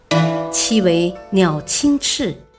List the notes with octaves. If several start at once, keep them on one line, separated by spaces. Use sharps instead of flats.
E3 D5 F5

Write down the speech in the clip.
其为鸟青翅，